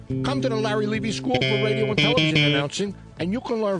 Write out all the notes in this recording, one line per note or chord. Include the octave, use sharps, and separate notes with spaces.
C3
B2
C3
D3
D#3
D3